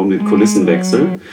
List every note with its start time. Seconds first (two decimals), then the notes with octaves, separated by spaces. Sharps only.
0.19 G#3
0.66 F#3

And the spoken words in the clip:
um den Kulissenwechsel.